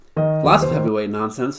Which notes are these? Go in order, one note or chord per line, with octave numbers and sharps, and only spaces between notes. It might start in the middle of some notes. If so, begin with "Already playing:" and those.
D#3 D#5
D#2
C5
D#3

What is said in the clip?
Lots of heavyweight nonsense.